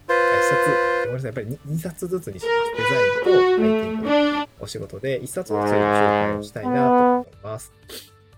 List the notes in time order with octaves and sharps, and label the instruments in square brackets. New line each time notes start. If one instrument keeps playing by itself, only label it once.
[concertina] F4 C5 [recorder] B4
[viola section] A#4
B4
F#4
A3
D4
[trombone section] G#2
B3